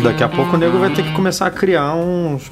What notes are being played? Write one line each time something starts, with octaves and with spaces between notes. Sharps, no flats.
D#3
F3
B2
D3
D#3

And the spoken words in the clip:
Daqui a pouco o nego vai ter que começar a criar uns.